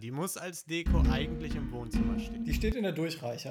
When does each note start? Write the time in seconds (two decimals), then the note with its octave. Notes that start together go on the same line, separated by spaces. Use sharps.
0.86 C2 D3
1.05 A#3
1.51 D#4
1.93 A3 A#3
2.51 B1 E3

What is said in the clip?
Die muss als Deko eigentlich im Wohnzimmer stehen. Die steht in der Durchreiche.